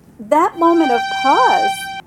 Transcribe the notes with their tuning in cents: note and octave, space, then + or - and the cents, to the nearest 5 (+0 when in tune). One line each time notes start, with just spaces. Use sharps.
G5 -10